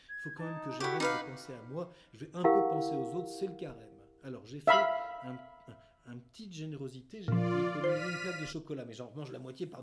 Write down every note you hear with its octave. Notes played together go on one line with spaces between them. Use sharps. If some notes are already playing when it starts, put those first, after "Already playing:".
G#6
D#4 A5
E4 F#4 G4 A4 C#6
D#4 B4 F5 D6 F6
E4 G4 A#4 F5 F#5
E5 F5 B5
A#2 F3 F4 D5
C5 F6 B6 D#7